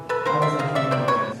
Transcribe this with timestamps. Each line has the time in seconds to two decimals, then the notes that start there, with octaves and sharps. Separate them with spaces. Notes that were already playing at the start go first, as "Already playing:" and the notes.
Already playing: E3
0.09 A4 B4
0.25 G3 A#4 C5
0.42 D5 E5
0.59 C3 D#5 F5
0.75 D5 E5
0.91 C3 C5 D5
1.08 B4 C#5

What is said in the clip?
how does the kingdom advance?